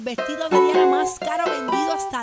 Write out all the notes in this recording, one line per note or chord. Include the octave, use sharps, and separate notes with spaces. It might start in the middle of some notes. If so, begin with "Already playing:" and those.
C5 D#5 E5
F#4 A4 G#5 B5
F#4 G#4 C5 F#5
F5
A4 B4 C5 E5
G4 B5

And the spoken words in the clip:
vestido de Diana más caro vendido hasta